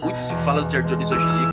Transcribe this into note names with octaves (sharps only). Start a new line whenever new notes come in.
B2
E2
E2
G#3
E3 E6
E6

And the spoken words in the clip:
muito se fala do Jerry Jones hoje em dia, que